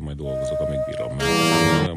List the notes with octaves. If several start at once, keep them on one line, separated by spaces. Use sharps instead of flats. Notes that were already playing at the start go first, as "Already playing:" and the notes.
D#5
E2 G3 A#3 G#4
A2 D#3 A4 A#5